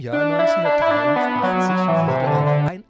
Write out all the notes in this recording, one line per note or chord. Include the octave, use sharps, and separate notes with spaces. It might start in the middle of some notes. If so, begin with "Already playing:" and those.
D4
E4
D4
E4
D4
B3
F#3
F#3
E3
C3
D3
D3